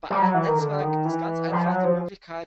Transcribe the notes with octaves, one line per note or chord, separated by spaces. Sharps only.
G3
F#3
E3
D#3
D3
D#3
E3
F3
F#3
F3